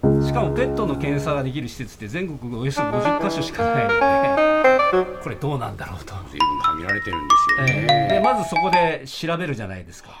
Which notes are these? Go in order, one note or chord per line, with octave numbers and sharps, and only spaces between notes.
C#2
D4
G#3
D4
E3
A#3
A#4
C#4
D#4
C4
D5
F#3
B5
E6
A#6
B5
D6
A#6
D7
F5
E5
G#5
G#5
A5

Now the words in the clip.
しかもペットの検査ができる施設って全国およそ50箇所しかないので、これどうなんだろうと。随分限られてるんですよねええで、まずそこで調べるじゃないですか。